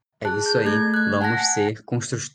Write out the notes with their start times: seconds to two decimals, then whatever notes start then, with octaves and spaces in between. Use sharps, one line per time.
0.25 G#4 A5 F#6
0.46 G6
0.65 A3 G#6
0.94 F#6 G#6
1.21 F#5 G#5 A5 F#6 A#6